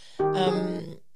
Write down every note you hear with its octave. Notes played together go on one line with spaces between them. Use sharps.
D#3 G4
G3
G#4
D#4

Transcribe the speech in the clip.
Ähm,